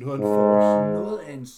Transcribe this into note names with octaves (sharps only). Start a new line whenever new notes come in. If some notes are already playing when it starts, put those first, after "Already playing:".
G#2